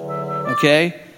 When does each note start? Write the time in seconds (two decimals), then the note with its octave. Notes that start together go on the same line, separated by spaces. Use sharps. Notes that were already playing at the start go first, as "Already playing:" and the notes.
Already playing: E2 D3 F#3
0.10 E5
0.27 E5
0.45 D5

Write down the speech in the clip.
Okay?